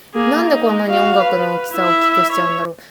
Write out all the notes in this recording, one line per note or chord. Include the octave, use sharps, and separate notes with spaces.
A#3 G#4
D#4
F#4 F5
B4
E4 E5
C#5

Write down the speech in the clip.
なんでこんなに音楽の大きさを大きくしちゃうんだろう。